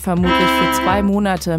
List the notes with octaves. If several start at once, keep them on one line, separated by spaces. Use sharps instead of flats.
C4 E4